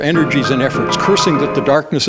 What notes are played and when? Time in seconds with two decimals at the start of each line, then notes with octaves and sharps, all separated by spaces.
0.14 D3 F3 G#3 D6 F6
0.44 D#6 G6
0.74 D3 F3 G#3 D6 F6
0.89 B5 D6
1.00 D#6
1.04 B5 D6
1.19 C6 D#6
1.34 F3 G#3 D4 C6 D#6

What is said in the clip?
energies and efforts cursing that the darkness